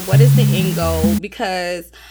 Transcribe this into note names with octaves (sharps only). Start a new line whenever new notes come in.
C#3
G#3
E3
E2
G#3